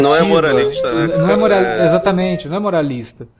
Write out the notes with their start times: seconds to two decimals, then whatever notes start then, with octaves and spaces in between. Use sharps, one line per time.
0.03 F5
0.18 A#4
0.47 G#4
0.75 C5
0.91 E4
1.11 C#5
1.28 B4
1.54 F#5
1.77 E5
2.02 G4
2.21 D#5